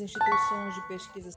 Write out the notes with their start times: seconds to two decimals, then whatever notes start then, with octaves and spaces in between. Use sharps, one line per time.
0.15 F#6
0.21 A5
0.26 B6
0.32 C#6